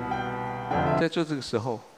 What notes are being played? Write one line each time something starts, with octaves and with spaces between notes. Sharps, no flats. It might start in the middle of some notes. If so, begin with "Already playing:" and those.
Already playing: C2 B2 B3
G5
F1 F2 D3 G5
E5